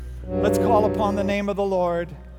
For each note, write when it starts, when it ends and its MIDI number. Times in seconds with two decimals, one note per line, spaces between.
0.24 1.30 43
0.24 1.30 54